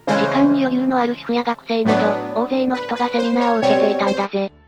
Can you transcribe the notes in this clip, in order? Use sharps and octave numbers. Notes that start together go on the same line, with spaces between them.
C#3 E3 G#3 C#4 C5
A2 F#3 B3 D4
B4
B4
C5
C#5
B2 G3 C4 C#5
C5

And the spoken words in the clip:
時間に余裕のある主婦や学生など、大勢の人がセミナーを受けていたんだぜ。